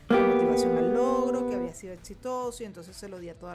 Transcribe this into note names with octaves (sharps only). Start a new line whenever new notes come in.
A#3 B3 G4